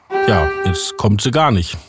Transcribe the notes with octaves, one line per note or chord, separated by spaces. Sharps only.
G4